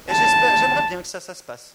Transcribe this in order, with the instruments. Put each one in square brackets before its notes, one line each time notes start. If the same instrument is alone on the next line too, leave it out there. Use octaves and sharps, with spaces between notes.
[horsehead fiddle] A5